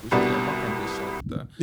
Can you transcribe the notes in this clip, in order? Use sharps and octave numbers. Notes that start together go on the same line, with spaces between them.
C2 B2 G3 B3 D4